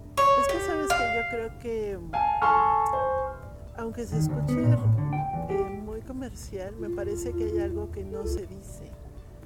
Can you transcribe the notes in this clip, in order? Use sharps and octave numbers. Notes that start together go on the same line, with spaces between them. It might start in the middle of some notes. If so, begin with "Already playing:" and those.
C#5
G4
F5
F5 G#5 A5
A4 G#5 A5 C6 C#6 F6
C5
D#3
D2
B3
A#2
A2
D3
G5
E2
G4
F4
E2
A4
C#2 F4